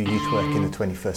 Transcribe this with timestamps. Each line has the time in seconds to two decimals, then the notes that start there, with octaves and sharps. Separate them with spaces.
0.07 D3 C6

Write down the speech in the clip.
youth work in the 21st